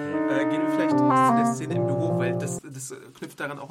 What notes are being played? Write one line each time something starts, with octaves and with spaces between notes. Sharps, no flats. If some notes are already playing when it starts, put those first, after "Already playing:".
Already playing: D3
D#4
C3 D4
C4
A#3
A#2 F3
F3